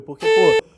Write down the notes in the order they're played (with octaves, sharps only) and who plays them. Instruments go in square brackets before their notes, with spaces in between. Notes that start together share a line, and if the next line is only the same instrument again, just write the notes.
[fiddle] A4